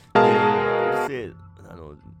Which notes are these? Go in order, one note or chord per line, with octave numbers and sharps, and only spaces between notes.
B2 G#3 G#4 A#4 F5 A5